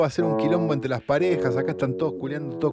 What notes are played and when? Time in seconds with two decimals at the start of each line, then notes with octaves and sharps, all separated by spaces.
0.19 A2
1.19 F#2
1.69 F#2
2.19 E2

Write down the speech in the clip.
va a ser un quilombo entre las parejas, acá están todos culeando todos